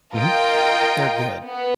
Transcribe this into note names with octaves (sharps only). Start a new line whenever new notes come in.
F4 A#4 D#5 G5
B3